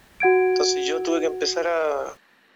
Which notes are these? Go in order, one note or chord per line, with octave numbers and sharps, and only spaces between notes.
F#4 F#5 G#6 D7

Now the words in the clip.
Entonces yo tuve que empezar a,